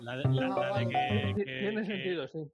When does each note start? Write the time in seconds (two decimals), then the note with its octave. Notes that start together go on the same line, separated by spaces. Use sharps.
0.24 C3
0.38 C4
0.57 D5
0.76 A#2
0.95 F#5
1.10 G#2
1.23 G2